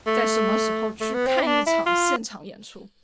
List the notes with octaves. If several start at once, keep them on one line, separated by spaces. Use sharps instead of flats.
A3
A3
B3
C4
E4
D4
E4
F4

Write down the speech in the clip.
在什么时候去看一场现场演出。